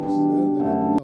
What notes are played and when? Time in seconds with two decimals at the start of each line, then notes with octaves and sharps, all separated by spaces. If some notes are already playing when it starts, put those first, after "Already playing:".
Already playing: B2 G3 D4
0.60 F#2 D3 A3